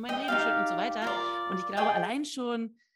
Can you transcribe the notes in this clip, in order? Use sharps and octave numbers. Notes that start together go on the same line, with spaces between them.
D#5 G5
D#4 G4 D5 F5
F4 A#4 D5
G#4 D5 D#5 G5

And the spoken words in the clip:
mein Leben schön und so weiter. Und ich glaube, allein schon